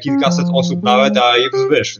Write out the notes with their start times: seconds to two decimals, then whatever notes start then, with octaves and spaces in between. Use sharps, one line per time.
0.08 C#4
0.26 F3
0.83 G#3
1.21 E6
1.53 G4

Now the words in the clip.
kilkaset osób nawet, a i wzwyż,